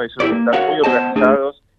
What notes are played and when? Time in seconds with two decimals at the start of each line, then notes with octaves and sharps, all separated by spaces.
0.20 E4 G4 B4 D5
0.32 A#3
0.53 F#4 A#4 C#5 F5 F#5
0.84 B3 C5 D#5 A5
1.16 A3 D4 G#4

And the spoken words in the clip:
Ellos están muy organizados